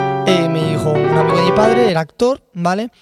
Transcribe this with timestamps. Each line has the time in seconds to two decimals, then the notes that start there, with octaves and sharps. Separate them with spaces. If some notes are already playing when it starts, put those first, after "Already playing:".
Already playing: C#3 F#3 G4 G5
0.27 E4 E5
0.61 A#2 F#3
0.95 F#4 F#5
1.04 G4 G5
1.12 A#4 A#5
1.20 B4 B5
1.29 C#3 G3 C#5 C#6
1.38 B4 B5
1.46 G4 G5
1.63 F#4 F#5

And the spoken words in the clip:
eh, me dijo un amigo de mi padre, era actor, ¿vale?